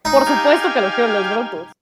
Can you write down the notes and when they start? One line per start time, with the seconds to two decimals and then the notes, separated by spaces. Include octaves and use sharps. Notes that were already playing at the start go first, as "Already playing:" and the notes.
0.05 D#4
0.27 G4 F5 G#5